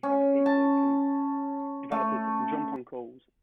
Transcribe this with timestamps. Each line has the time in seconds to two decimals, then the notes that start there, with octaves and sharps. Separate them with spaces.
0.03 C#4
0.46 A5
1.92 A3